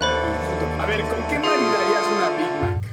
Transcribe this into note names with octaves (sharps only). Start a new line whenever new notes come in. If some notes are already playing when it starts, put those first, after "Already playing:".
D#2 D3 E3 A3 C5 B5 F#6
F4 G#4 C6 D#6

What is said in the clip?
Y puta, puta, A ver, ¿con sí, qué comer. maridarías una Big Mac?